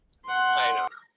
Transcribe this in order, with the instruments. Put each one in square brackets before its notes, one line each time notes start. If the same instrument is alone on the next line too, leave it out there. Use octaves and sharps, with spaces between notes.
[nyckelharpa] F#5 C6